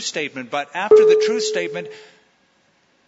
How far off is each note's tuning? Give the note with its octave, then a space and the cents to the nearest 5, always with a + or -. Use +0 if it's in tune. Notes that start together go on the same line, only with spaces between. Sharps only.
A4 -40